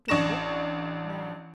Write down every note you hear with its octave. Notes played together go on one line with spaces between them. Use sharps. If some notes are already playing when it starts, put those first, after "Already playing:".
A1 D4 C#6 A#6 E7